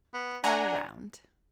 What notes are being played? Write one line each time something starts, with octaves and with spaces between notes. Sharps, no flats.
B3
D4 F#5 G#5 A#5